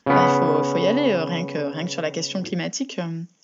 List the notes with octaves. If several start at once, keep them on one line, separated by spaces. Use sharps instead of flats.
C#3 B3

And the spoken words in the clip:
Là, il faut, faut y aller. Euh, rien que, rien que sur la question climatique, euh,